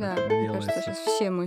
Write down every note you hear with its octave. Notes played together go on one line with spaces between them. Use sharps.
E4
C5
A4
A4
E4 E5
E4
A4